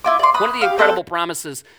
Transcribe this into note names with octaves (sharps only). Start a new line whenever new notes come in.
E4 F4 D6
D5 C6
B5 D#6 F#6
G4 F5
C4 A4 C#6 F#6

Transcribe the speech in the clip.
One of the incredible promises